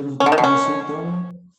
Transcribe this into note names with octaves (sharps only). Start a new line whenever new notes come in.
C#4
D3
D#3
B2
C#4